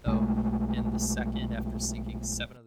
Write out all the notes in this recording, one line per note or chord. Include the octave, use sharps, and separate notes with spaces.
B1 G#3 A3